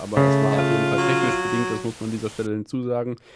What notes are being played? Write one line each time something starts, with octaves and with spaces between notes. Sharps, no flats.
C#3 A3
F4
F#3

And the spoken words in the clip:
Aber es war ja. auf jeden Fall technisch bedingt, das muss man an dieser Stelle hinzusagen.